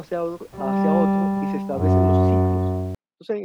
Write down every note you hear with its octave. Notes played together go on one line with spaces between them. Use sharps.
G3
F#2